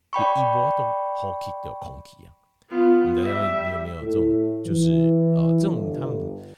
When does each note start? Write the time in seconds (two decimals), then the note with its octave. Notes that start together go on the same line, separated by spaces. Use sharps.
0.13 D5 G5 B5 C#6
2.69 B3 F4
3.23 G3 E5
4.01 A2
4.66 E3
5.63 G1